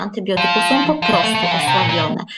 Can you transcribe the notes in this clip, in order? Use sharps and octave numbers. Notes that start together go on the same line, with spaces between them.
F3
F3
F3
A3
A3
F3
E3
D3
C3
A#2
A#2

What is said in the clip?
antybiotyku są po prostu osłabione.